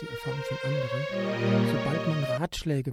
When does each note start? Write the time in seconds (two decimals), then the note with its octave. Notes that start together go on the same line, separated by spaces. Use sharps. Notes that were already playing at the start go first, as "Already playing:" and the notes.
Already playing: A#4
0.26 C5
0.67 C#5
1.07 A#2 G3 A#3 D#5
1.47 C#5
1.86 D#5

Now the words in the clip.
die Erfahrung von anderen, sobald man Ratschläge